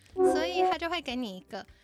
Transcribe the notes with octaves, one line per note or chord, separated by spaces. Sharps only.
C#4 E4 F#4 C5
F#4 C#5 F#5